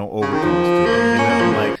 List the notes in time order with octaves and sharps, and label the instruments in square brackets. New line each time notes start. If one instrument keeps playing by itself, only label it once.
[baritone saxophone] C#3
D#3
F3
A#3
C#4
A#3
F3
C#3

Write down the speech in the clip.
overtones to it, and I'm like,